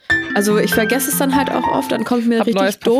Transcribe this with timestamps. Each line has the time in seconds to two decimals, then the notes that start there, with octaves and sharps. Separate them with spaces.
0.10 E4 A6
0.30 C4
0.51 F3
0.72 A4 G6
0.92 C4
1.13 F3
1.33 C4 A5
1.53 E4
1.64 A#5
1.74 C4